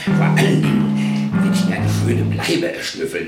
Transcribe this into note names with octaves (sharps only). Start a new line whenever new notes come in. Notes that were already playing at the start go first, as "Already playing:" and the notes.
D#3 G3
D3 G#3
A2 F3 G3
A1 G#2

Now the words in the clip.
vor allen Dingen will ich mir eine schöne Bleibe erschnüffeln.